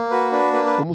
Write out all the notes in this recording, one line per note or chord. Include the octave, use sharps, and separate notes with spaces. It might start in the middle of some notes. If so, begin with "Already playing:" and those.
Already playing: A#3
F#4 B4
D4 B4
A#3 B4
B4